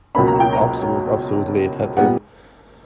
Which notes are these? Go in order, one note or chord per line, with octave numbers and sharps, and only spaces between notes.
C#2 B2 F#3 A#3 C#4 B5
A#5
G5
A#5
A#2 G3 B3 F#5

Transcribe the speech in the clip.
Abszolút, abszolút védhető.